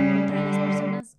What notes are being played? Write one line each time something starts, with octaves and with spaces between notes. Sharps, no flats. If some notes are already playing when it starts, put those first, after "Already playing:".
Already playing: C#3 G3
D3 G3